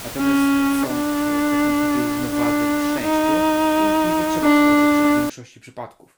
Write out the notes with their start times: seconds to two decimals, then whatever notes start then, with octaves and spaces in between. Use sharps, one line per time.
0.18 C#4
0.88 D4
2.31 D4
3.02 D#4
4.44 D4